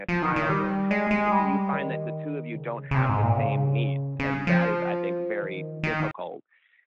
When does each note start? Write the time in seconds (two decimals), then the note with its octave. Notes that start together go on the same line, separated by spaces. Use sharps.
0.09 F3
0.22 D#3
0.36 D#3
0.49 G3
0.91 G#3
1.11 G#3
1.32 G3
1.73 D#3
2.55 C#3
2.91 C#3
2.96 C3
3.09 G#2
3.23 A#2
3.37 C#3
4.19 C#3
4.47 F3
5.43 D#3
5.83 D#3